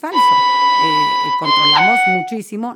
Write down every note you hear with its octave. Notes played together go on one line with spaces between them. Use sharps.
B5
C6
F#5